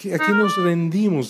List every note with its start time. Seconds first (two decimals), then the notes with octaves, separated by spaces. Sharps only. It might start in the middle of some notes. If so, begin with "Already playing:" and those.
0.19 D#4
0.31 A#4
0.43 D5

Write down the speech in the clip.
a, qué, nos rendimos